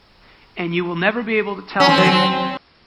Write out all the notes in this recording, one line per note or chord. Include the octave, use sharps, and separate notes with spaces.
C#4
C4
F#3
C4